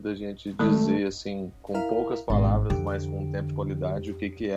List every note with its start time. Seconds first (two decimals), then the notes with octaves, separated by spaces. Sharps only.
0.59 D#3 G#3 A3
1.74 E4 A#4 F5
2.30 G#1 B2 G#3 D4
2.70 F2 D3 E3 G4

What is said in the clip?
da gente dizer, assim, com poucas palavras, mas com um tempo de qualidade, o que, que é